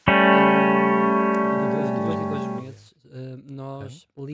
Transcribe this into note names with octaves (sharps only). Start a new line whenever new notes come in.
G3 A3 C#4